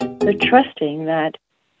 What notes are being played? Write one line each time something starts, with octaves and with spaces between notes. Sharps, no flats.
B2 G4
E2 G#4
E2 G4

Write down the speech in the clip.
So trusting that